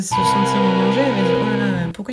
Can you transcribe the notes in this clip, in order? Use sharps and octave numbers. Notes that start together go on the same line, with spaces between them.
C2 A#4 B4 G#5 A5 B5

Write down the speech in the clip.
se sentir en danger et va dire Oh là là, pourquoi